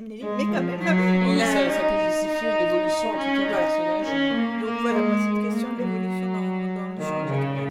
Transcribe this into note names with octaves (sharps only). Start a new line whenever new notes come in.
G#3
F3
F#3
C#4
D#4
D#4
D#4
C#4
D#4
C#4
A#3
A#3
G#3
A#3
F#3
D#3
C#3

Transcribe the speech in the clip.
Minnelli, mais quand même. oui, ça, ça, peut justifier une évolution en tout cas du personnage. Euh. Donc voilà, moi cette question de l'évolution dans, dans, le chant, j'ai trouvé